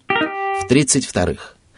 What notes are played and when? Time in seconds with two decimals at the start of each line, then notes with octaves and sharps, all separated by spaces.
0.10 G4
0.16 A#4
0.21 D#4
0.26 G4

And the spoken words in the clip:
В 32-х.